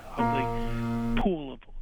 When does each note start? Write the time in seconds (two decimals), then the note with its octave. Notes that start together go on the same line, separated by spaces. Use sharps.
0.18 A#2 A#3
0.65 A#2